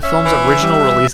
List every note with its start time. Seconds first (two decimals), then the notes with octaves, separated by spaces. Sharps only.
0.03 C#4 E5
0.23 E3
0.43 C#4
0.62 G3
0.81 E3